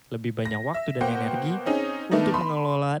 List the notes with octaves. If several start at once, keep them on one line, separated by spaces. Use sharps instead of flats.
A#6
E5
B2 A#3 C5 F#5 G5
C4 C#4 D#4 G#4
D#3 A3 B3 D4 D#4
B5 C6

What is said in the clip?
lebih banyak waktu dan energi untuk mengelola